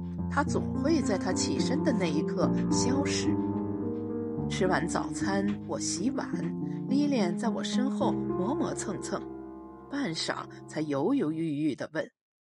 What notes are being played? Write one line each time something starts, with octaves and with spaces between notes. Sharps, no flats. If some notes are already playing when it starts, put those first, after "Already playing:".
Already playing: F2
F2
A#2
C4
C4
G2
F3
F3
G3
A#1
G2
G2
G#2
G#3
A#3
A#3
D2
D3
D#3
G#2
D#3
D#3
C4
F3
D3
G#3
G#3
G#3
G#3
C2
F4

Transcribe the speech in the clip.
他总会在他起身的那一刻消失。吃完早餐，我洗碗，莉莲在我身后磨磨蹭蹭。半晌，才犹犹豫豫的问